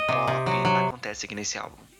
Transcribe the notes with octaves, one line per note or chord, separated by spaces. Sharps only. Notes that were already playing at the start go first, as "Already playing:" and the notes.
Already playing: D#5
C3
C3
F#3
F#3